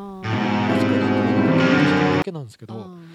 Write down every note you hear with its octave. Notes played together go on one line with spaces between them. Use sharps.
A2
G#2 B2
G3 C4 E4
B2
G3 C4 E4
E2
F2
F#2 D3
F#3